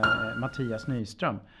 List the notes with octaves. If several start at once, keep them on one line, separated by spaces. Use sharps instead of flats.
F6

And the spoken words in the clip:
eh, Mattias Nyström,